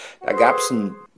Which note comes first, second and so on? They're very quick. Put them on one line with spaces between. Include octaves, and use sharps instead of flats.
F#4 A4 B4 C5 G#4